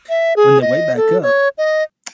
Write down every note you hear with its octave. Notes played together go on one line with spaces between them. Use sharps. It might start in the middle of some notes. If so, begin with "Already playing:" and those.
E5
G#4
D#5
A4
C#5
D#5